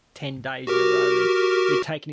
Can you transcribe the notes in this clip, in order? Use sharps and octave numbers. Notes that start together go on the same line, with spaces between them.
F#4 G4 A#4